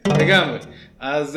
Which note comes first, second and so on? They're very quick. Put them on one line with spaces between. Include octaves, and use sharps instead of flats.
G3 D3 D#3 C#4